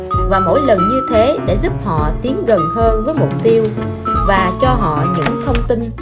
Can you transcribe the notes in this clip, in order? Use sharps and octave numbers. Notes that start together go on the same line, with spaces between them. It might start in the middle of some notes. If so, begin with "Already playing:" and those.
Already playing: F#3
D#6
F#3
E6
F#3
D#6
D#3 E6
D#3
C3
C#3
A3
A3
E3 D#6
A3
C#3
F3
A3
A3 E6
D#6
D6
A3 C#6
C#6
C#3
D6
C#3
D#6
A#3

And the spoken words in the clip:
và mỗi lần như thế đã giúp họ tiến gần hơn với mục tiêu và cho họ những thông tin